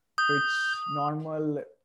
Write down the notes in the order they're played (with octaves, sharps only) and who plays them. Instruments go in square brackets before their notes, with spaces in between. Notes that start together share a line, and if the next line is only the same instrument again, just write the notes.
[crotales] D#6 [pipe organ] G6